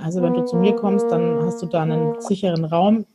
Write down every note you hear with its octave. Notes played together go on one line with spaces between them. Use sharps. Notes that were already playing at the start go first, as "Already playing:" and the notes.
B3
A#3
A#3
A#3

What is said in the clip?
Also wenn du zu mir kommst, dann hast du da einen sicheren Raum.